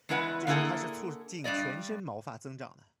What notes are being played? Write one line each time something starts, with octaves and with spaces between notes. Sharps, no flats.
E2 G#3 E4 B4 F#5
D3 A#3 E4 G#4 A4
G2 A3 D5 D#5